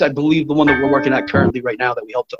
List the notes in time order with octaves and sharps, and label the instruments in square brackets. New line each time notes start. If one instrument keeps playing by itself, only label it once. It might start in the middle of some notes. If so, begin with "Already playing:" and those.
[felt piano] G6 A6 C#7
D4
G#2 F3